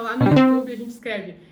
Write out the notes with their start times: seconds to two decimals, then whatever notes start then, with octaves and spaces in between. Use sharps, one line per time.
0.21 B2
0.26 G3
0.31 D3
0.36 C4